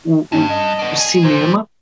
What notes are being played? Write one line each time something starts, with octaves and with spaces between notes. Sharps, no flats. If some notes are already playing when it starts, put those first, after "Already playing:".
G2 C#4
D#5
B3 D4
G#4
A#2 C5